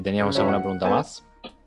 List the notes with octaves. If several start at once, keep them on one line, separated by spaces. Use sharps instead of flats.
C#3
C#4 E4 F#4 A4 B4 C#5
F#5
B3 C4 A4 G#5 A5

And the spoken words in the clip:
¿teníamos alguna pregunta más?